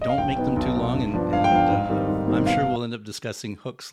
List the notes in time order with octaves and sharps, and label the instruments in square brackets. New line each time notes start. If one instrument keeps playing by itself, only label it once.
[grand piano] D#5
F5
B1 G5
B2 B3 D#4
B1
B2 B3 D#4
G2
F3 B3 D4
G2 F5
G5
F3 B3 D4 F5
G#2
D#3 G3 C4 D#4
G#2
D#3 G3 C4 D#4
B2 F5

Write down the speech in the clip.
Don't make them too long, and and uh, I'm sure we'll end up discussing hooks